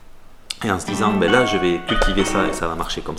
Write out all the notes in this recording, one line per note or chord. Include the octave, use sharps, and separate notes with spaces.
G3 A3
F#5 C#6
D5 D#5 D#6 F#6
G3 C4 D#4 F#4 A4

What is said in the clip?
et en se disant, ben là, je vais cultiver ça et ça va marcher comme